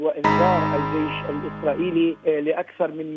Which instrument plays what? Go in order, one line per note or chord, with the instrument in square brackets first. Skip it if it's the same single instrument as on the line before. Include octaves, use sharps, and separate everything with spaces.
[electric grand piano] G#1 G#3 D#4 A#5 B5 B6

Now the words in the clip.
وإنذار الجيش الإسرائيلي لأكثر من